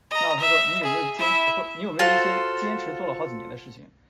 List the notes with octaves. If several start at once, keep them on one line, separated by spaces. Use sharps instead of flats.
D#5 A#5
E5
G#4
E4 E5
F4 F#4 A4 C5